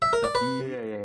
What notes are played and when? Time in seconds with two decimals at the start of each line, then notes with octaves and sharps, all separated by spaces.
0.02 E5
0.13 A#4
0.24 D5
0.35 B4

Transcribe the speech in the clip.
Tapi Iya iya.